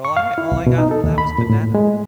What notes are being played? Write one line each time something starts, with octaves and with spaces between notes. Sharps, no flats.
C#6
F5
E4
C2
B2
D#4
A4
D#2
B5
A#2
A2
G#3